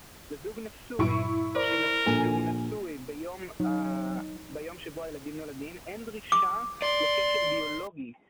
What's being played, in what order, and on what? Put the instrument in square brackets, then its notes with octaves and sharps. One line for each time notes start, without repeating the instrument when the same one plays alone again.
[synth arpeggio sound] G2 A#2 F#3 [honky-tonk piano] E4 C#6 D7
[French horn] A#4 [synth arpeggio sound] C5 D5
[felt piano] A#1 [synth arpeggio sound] A4 [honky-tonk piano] G#5
[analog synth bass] F#3 [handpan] D#4
[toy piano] D6
[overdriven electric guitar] D5 [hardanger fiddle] C6